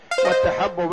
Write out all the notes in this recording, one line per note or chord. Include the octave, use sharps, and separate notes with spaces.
F5
C5
D#5
C5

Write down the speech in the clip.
والتحبب